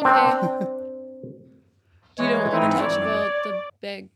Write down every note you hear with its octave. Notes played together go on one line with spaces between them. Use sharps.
C4 D4
E3 G#3 C#5
E3 C4 D#4 E4
C#5 D5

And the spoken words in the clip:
okay. Do you don't The want to talk about the beg